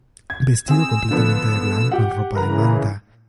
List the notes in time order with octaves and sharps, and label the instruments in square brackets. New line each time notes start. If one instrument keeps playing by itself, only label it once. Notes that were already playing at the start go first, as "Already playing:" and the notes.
[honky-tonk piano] G#6
[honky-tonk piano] C4 G#4 [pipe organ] E6
[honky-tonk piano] D3 F3 B3
G4 F#5
[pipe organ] C#3 E3 [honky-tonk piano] A#4 B4 A#5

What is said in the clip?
vestido completamente de blanco, en ropa de manta,